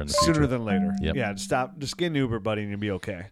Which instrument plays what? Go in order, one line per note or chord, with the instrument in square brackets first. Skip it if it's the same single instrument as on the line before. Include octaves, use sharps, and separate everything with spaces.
[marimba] D5 C6
G3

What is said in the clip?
in the Sooner future. than later. Yep. Yeah, just stop. Just get an Uber, buddy, and you'll be okay.